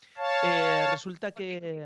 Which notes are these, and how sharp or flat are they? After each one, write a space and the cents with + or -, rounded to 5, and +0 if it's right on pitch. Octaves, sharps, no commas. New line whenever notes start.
C#5 +0 F5 +0 A5 +0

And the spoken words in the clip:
Eh, resulta que...